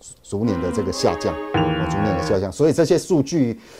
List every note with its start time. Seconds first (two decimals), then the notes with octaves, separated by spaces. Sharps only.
0.44 A#3 C4 B4
0.91 D#4 G#4 C#5
1.54 D#2 E3 F7
2.00 C#5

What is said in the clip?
逐年的这个下降。哦，逐年的下降，所以这些数据，